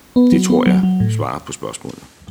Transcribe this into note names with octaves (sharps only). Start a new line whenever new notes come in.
B3
F#3
B3
F#3
F#3
A2